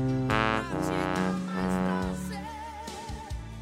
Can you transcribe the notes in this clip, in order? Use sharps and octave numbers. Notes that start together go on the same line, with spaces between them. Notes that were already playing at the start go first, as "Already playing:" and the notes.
Already playing: C3
A2
F#2 D#3
F#3
F#2 F#3